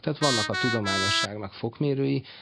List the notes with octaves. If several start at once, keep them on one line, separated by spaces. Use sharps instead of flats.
D#4
F#4
E4